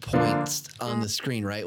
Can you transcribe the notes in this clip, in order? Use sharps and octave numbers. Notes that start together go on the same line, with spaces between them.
D3 F3 A#3 D4 F4
G#3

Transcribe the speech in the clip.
points on the screen, right?